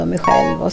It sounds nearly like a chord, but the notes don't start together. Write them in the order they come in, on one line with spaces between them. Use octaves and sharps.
C#6 A#5 G#5 C#5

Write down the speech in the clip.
om mig själv och